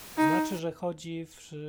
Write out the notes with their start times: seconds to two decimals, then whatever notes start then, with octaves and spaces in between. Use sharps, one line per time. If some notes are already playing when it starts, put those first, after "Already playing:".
0.17 D#4